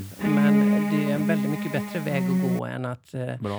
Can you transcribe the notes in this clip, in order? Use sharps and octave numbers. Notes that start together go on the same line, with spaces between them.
G#3
G#3
F#3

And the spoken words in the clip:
Men det är en väldigt mycket bättre väg att gå än att eh,